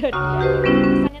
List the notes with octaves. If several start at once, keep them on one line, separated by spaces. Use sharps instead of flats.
D2 C#3 F#4 A#5 C#6 D#6
F#4 G4 B4 C5 D#5
G3 B3 C#4 E4 F#4
C#4